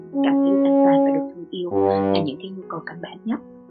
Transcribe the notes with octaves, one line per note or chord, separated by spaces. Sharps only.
C#4
G2